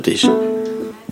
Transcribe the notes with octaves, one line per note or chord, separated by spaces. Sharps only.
B3
A3